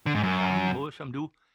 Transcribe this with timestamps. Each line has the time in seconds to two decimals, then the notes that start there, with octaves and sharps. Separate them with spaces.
0.06 D3
0.15 G#2
0.23 F#2